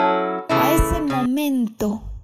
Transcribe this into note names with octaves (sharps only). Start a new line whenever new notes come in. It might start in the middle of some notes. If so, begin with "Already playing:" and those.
Already playing: F#3 C#4 E4 A4
C#3 E3 A3 E4
C#3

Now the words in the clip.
a ese momento